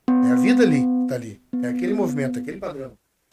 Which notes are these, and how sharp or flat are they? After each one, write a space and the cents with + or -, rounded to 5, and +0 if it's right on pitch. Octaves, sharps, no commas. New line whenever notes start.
B3 +30
B3 +10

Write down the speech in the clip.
É a vida ali, que está ali. É aquele movimento, aquele padrão.